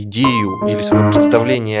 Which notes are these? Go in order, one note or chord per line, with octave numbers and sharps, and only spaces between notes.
C6
G#3
G#2
D4